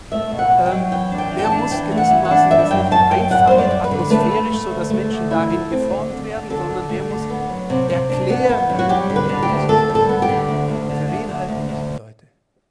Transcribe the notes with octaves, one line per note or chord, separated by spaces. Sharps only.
A3 E5
B2
F#5
E4
G5
F#3
E3 G5
D4
G5
E3
G5
A5
D4
E3 G5
A3
F#5
E3
F#5
D4
G3 E5
F#2 G5
F#2 A5
F#2 G5
G3 F#5
F#2 C5
D5
G3
B4
D3
A3 B4
A3
A3
D2
A3
D2
E4
A3
C4
D3
D3
D3
D3 A4
D3
A3
D3
B3
F#3
C3
C3
D4
B3
B3
F#3
F#4
G3 G4
D3
B4
D3
G4
D2
D2 A4
G3
A4
B3
G4
D3
D2
D2
D3
D2
D2
D2
D2